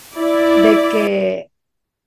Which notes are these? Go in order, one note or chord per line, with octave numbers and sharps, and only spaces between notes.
E4 D5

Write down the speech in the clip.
de que